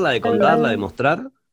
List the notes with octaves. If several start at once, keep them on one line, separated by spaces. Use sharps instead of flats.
A#3
G#3
G3
A#3